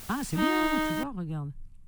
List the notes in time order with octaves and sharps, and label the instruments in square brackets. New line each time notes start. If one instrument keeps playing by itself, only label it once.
[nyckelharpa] D#4